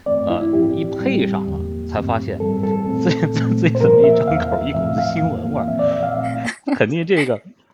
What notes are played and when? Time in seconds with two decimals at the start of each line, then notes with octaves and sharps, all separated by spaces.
0.06 G2 E3 A3 C4 D5
0.30 E4
0.53 A2 F3 C4 G4
1.00 A2 G3 C4
1.47 E2 D3 F3 A#3
1.93 G2 F3 A3 C4
2.40 A2 E3 G3 C4 A4
2.63 A4
2.87 A#2 A3 C4
3.34 A#2 F3 A3 C4
3.75 C5
3.81 C3 F3 A#3 A#4
4.04 E5
4.27 E2 C3 E3 F5
4.51 E5
4.74 A2 F3 A3 C4 E5
4.98 F5
5.21 F2 E3 A#3
5.67 A#2 F3 C4 E5
5.79 D5
5.91 E5
6.03 F5
6.14 A#2 A3 C4 F5